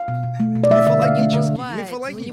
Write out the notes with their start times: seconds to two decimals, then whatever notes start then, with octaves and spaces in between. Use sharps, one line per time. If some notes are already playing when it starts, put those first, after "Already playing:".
Already playing: F5
0.08 B2
0.23 B2
0.40 A3
0.56 B2
0.64 D5
0.70 A3 E5
0.86 D3 E5
1.02 D3 F5
1.19 A3
1.33 D3